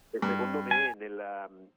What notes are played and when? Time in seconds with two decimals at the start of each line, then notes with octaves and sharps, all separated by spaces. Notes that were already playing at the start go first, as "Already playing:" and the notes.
0.22 G2
0.71 G#5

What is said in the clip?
E secondo me nella,